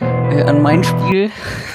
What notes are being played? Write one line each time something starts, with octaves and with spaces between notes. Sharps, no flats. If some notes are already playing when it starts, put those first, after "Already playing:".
E2 B2 B3 C5
B4
D5
E2 B2 B3 B5
B5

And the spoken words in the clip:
äh, an mein Spiel.